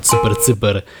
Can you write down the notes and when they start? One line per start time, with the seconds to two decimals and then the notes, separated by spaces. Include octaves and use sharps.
0.09 A#4 G#5 C6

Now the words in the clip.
Cyber Cyber